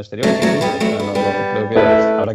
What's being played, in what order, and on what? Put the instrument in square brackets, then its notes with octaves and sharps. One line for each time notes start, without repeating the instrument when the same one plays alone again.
[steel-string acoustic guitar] F#3 A3
F#3 A3
G3 B3
F#3 A3
B3
G3 B3
[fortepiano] A3 E4 B4